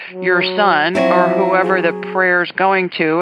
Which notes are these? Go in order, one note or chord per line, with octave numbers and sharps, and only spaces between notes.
F#3
F3 F#3 C4 E4 F#4 E5
G#4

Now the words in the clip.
your son or whoever the prayer is going to.